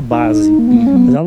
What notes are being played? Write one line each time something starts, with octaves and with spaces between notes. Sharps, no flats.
D#4
A#3
B3
A#3
C#4
B3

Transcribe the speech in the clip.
base, Uhum. mas ela